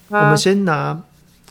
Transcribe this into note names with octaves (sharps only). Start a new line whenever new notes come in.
G#3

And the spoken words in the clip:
我们先拿